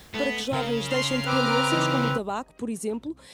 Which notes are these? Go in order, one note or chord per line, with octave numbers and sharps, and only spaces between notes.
A3 B3
C#3 A#4 F5
C6 F6 C7
C4 B4 A#5 D6 F6
E3 D#4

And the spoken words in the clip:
para que jovens deixem dependências, como o tabaco, por exemplo,